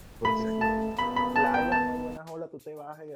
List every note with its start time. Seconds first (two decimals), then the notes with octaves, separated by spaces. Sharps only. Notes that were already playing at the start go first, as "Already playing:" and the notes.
0.25 A3 B5
0.61 A5
0.99 B3 B5
1.16 B5
1.36 A5
1.54 G5
1.72 A5